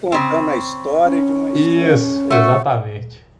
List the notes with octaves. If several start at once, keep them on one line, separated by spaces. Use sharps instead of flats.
C#3 C4
C#4
A3 F#4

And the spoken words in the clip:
contando a história de uma história. Isso, exatamente.